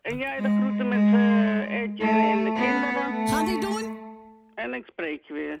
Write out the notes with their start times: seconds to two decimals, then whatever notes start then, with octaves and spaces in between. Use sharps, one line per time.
0.38 G#3
0.92 G#3
2.00 A3
2.55 B3
3.09 A3